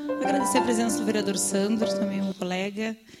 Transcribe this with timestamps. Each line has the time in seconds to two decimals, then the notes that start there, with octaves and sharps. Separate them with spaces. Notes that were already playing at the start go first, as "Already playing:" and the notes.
Already playing: D4
0.09 C5
0.24 G3 G5
0.40 B5
0.55 F4 A5
0.88 D4
1.20 G3
1.51 G3
1.82 G3 D5
2.13 G3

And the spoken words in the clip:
Agradecer a presença do vereador Sandro, também um colega.